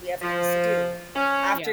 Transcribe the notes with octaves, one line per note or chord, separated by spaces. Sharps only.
F3
C#4